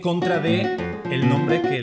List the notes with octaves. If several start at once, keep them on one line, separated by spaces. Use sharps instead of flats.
F#4
G3
A2
F#4
F2
G#3
F3
B2
F3
F4
F#4